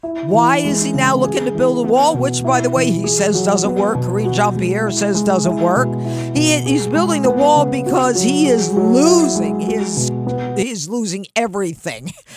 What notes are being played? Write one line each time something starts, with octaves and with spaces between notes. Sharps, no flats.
E4
E3
G#3
C#3
G#4
E3
B3
B2
E4
E3
G#4
F#3
B3
B2
F#4
G#3
E4
G#3
E4
B2
E4
B2
G#4
G#3
B3
C#3
F#4
F#3
G#4
F#3
E4
G#3
F#4
B2
B3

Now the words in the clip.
Why is he now looking to build a wall? Which, by the way, he says doesn't work. Karine Jean Pierre says doesn't work. He he's building the wall because he is losing his he's losing everything.